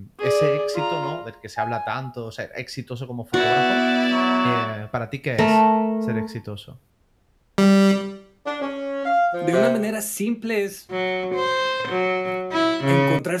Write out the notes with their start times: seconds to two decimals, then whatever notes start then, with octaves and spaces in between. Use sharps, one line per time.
0.19 G#4 D5
0.75 F4 A#5
1.57 G#5
3.34 B3 E4 F#4 D5 F#5
4.12 F#3
5.38 A3 A#4
7.58 G3
8.46 D4
8.62 C#4
9.05 F5
9.34 F3
9.53 C3
10.91 F#3
11.35 C5
11.89 F#3
12.52 E4
12.84 C#3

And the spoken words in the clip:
ese éxito, ¿no? Del que se habla tanto, o sea, exitoso como fotógrafo, eh, ¿Para ti qué es ser exitoso? De una manera simple es encontrar